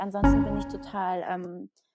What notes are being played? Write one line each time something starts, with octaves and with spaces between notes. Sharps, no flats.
G1 C#4 A#5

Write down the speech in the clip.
Ansonsten bin ich total ähm,